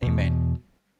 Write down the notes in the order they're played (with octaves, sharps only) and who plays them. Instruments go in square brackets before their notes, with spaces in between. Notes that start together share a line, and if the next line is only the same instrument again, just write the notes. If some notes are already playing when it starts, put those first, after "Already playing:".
[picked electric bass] E2 B2